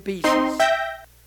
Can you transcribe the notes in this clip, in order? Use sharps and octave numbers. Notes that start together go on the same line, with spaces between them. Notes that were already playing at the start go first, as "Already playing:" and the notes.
C4 D#4 C6
E5 G5 G6 A#6